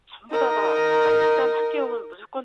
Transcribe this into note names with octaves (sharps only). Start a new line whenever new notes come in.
D#4 A#4